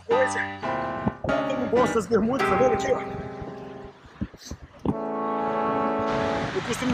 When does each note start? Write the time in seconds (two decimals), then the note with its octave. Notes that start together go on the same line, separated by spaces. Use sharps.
0.11 G2 G3 G5 A5 D#6
0.62 D1 A#2 E4 C5 G5 B5
1.29 D2 C3 C#4 D4 D#5 F6
1.76 D#3 E3 G3 B3 D4
2.39 F#2 C3 G#3 G4
4.91 E2 A3 C#4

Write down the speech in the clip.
coisa. Tá tudo no bolso das bermudas, tá vendo aqui, ó? Eu costumo